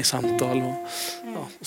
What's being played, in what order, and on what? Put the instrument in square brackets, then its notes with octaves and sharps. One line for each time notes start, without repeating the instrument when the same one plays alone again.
[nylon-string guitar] F4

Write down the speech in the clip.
i samtal. Och, ja, och